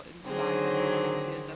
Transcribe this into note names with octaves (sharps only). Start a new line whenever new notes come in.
D3 D#3 F#3 C4 G#4